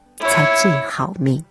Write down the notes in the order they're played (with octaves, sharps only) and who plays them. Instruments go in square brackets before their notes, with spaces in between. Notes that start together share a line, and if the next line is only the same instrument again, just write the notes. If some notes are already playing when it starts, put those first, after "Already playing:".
[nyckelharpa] E4 C#5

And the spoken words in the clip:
才最好命。